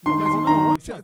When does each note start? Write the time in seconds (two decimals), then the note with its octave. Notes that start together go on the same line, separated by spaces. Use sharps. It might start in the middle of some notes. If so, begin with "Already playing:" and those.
0.06 D#3 C6
0.26 C6
0.47 D#3 A#5